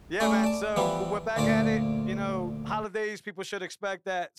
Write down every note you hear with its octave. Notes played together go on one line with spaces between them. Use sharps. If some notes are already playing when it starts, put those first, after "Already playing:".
A3 C#4 E4 G#4 D5
D5 A5
E3 F3 G3 B3 E4
D2 A#2 A#3 F4 D5 D6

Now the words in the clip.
Yeah, man. So we're back at it. You know, holidays, people should expect that.